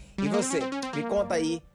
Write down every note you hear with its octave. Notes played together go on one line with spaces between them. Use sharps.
G3
G#3
A#3
C4
C#4
C4
C#4
C4
A#3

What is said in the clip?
E você, me conta aí